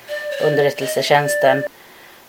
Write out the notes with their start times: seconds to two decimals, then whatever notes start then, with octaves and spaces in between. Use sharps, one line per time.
0.08 D5
0.31 C#5
0.38 D5
0.77 D5
0.81 D#5
0.96 E5
1.10 D5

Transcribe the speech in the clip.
underrättelsetjänsten